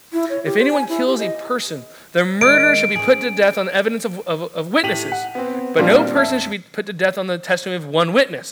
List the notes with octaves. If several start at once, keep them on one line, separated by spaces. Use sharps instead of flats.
E4
C#5
G4
C5
G#5
E4
G4
D#5
D#3 G#3 D7
C#4 G#4
A2 G4 B6 D#7 F7 F#7
F#5
B3 C4
A#2 G3 A#3 C4 D4 F4
F2 E5